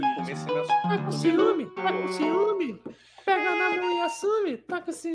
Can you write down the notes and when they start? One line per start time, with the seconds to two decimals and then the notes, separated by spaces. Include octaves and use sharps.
0.03 G#5
0.18 F2
0.31 D#2
0.49 B4
0.70 G#5
0.84 F3
0.97 D2
1.24 E4
1.39 F#4
1.77 F#3 G4 C#6
2.22 F#4 A4 E5 A#5
3.34 G#4
3.82 A#5